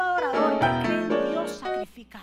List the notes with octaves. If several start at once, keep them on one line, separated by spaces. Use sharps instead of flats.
B4
A3 A#3 C#4 D#4 G#4 A4
E1 B3 E4 E5 G5 G6
F3 A3
F3 G#3 A#3 D4 C#5
F#4 D#5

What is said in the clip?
adorador que cree en Dios, sacrifica